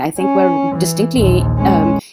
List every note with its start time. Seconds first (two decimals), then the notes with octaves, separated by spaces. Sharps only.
0.19 C#4
0.76 E3
1.15 A#1 D#2
1.57 G#3 C#4